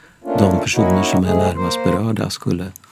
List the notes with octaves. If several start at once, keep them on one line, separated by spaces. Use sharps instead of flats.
A3 A#3 C#4 D4 F4
A#3 C#4 D#4 E4 F#4
C3 G#3 A3 G#4
A#3 C5